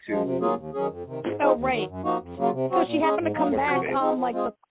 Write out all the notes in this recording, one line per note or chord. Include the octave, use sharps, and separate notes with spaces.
F3 G#3
C3
F#3 A#3 F4 G#4
D#2
D#3 F#3 C#4 G#4
F2
C3 D#3
G#2
F3 G#3 C4 D#4
D#2
D#3 F#3
F#2
F3 A#3 D#4 F#4
F2
C#3 F#3 A#3 F4
C3
F#3 C4 F#4
A#2
G#3 C#4 G#4
G#2
F#3 A#3 D#4
F2
C3 F3 C4 F#4
C3
F3 G#3 C4 D#4
F3
G#3 C4 F4 G#4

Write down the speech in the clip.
to Oh, right. So she happened to come What's back um like the